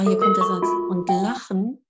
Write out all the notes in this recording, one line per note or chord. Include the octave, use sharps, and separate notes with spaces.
A4
A#4
C#6
F4
G5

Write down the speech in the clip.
hier kommt der Satz. Und Lachen